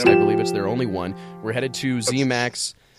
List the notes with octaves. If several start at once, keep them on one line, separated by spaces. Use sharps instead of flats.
F3 F4 G4 E7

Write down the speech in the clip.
Yep. I believe it's their only one. We're headed to ZMAX.